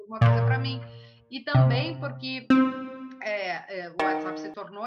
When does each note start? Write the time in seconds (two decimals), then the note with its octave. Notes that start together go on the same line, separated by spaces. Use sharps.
0.21 A#2
1.55 C3
2.50 C4
3.99 D#3